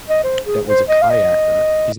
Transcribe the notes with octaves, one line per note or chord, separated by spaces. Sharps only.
D#5
C5
G#4
C5
D#5
F5
D#5